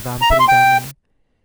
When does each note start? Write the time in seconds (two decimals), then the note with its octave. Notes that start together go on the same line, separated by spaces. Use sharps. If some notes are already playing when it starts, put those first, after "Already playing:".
0.22 A#5
0.31 E5
0.39 C6
0.48 G5